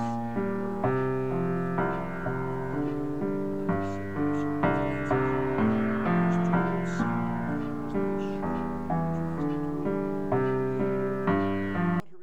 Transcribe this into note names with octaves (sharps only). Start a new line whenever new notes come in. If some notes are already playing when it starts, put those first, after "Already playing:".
Already playing: A#2
G3
C3
F3
C2
C3
D3
G3
G2
D3
C2
C3
A2
F3
C2
A#2
D3
G3
E2
E3
D3
G3
C3
G3
G2
F3